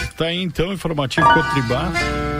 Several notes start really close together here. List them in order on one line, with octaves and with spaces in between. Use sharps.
G#6 D6 A#5 F#6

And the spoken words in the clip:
Tá aí então, informativo Cotribá.